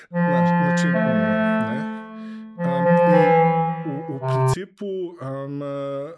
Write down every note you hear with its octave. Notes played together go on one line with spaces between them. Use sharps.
F3
A3
F3
F3
E3
C3